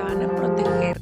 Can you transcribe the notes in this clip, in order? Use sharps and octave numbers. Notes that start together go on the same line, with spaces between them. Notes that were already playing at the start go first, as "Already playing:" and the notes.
Already playing: G3 A#4
F3
F3
G#3
G#4
F3 A#4